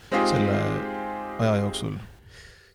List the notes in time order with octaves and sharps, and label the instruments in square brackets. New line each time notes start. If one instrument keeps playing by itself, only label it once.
[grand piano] G#3 C4 D#4 F4 G4 G#4